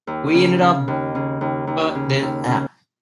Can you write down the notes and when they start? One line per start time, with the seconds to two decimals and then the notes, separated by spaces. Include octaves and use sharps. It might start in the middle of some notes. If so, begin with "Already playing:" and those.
0.07 D#2
0.34 C#3
0.61 C#3
0.88 D#2
1.15 C#3
1.41 D#2
1.67 D#2
1.95 C#3
2.22 D#2
2.48 C#3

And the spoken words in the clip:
we ended up, but the ah,